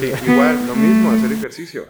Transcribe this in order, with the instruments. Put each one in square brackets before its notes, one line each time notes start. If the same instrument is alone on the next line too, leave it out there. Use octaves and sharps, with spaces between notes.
[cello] B3
A3